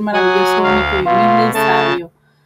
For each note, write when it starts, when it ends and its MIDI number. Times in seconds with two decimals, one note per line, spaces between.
0.14 0.79 54
0.14 0.58 78
0.14 0.58 80
0.14 0.58 87
0.64 0.99 38
0.64 0.99 77
1.06 1.51 47
1.06 1.48 65
1.54 1.93 49
1.54 1.88 57
1.54 1.93 81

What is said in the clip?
maravilloso, único y humilde y sabio.